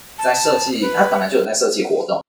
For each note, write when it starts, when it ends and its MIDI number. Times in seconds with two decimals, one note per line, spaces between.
0.18 0.69 81
0.82 1.21 71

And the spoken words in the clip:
在设计，他本来就有在设计活动。